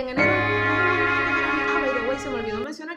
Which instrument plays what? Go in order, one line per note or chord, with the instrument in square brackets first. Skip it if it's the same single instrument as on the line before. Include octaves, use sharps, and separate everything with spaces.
[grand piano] G#2 D5 C#7 [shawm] C#4 [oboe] F4 [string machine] G#4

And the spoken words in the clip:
en enero no es un buen momento para mí. Ah, by the way, se me olvidó mencionar